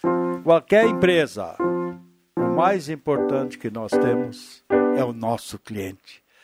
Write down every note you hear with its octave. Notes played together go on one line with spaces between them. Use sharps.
F3 C4 F4
F3 C4 F4
F3 C4 F4
F3 C4 F4
B3 D4 G4
B3 D4 G4
B3 D4 G4